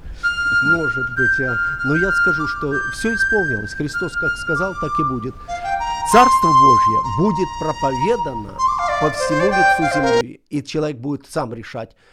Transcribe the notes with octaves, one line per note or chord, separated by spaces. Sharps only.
F6
G6
F6
F6
G6
F6
D6
G6
F6
F6
D6
F5
G5
A#5
C6
C6
A#5
A#5
C6
D6
F5
D5
C5
C5
D5
G5
F5
C5
A#4